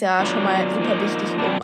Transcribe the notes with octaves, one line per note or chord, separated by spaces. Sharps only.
F#3 B3 D4 F4
F3 A#3 D#4
C3 E3 G3 B3 D4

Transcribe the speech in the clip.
ja schon mal super wichtig, um